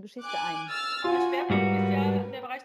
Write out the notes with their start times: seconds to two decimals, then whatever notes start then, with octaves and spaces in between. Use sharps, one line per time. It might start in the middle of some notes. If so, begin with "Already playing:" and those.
0.21 G#5 D6 F#6
0.68 E6 F6 A6
1.04 F4 F#4 G#5
1.50 G#2 G3 F#4 A#4 B4